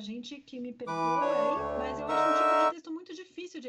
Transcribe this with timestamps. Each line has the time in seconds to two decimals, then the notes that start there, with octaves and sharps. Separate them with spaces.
0.87 E3 B4 D6
1.21 D4 C#5
1.55 D2 A3
2.09 D3 D#4 A#4 E5 C#6 E6